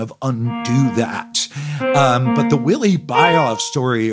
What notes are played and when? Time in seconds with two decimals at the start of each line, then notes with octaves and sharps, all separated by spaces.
0.46 A#3
1.81 C4
2.25 A#3
3.15 A#4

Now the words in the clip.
of undo that. Um, but the Willie Bioff story,